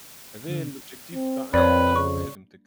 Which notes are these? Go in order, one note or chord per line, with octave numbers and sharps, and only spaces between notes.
C4
F2 C4 B4 C#5 D5
C#3 C#6